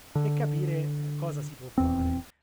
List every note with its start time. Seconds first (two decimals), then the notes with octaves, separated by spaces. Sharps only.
0.15 D3
1.78 D#1 E2 C4